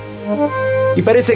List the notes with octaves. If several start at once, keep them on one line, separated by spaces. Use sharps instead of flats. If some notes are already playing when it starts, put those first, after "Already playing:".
G#3
D4
C5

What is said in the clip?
Y parece